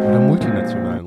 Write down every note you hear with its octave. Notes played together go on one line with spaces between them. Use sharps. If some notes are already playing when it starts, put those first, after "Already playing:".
Already playing: G#3 C4 F#4 C5 D#5
A#2 F3 C4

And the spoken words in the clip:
oder multinationalen